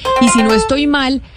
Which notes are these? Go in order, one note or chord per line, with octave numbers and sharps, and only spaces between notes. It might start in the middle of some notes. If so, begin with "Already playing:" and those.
C5
C4
F4
C4
A4